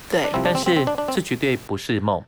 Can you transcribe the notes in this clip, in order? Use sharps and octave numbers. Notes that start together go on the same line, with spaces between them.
D4
C2 C3 F3 C4 E4
D4
C4
C4
C4
D4
D4
C4